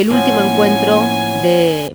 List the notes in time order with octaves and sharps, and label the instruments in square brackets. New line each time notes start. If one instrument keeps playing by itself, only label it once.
[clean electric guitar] A2 F3 C4 [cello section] A#3 C#4 [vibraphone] C#5 F#5 [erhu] G#5